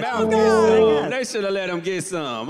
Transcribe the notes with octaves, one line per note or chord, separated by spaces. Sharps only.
F#2 A3 C#4 A4